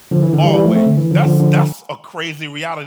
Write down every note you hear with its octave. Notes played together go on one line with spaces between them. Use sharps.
D3 F3
E3
D3
E3 G3
E3 G3
F3 A3
A3 C4
D3
E3
D3 F3
D3 F3
D3 F3